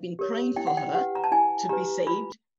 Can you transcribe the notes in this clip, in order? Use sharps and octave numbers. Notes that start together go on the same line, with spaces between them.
G4 A#4 C#5
E4 G5
F#5
G5
G4 B4 F#5
A#5
A5
E4 G#5
G4 B4 A#5
F4 B5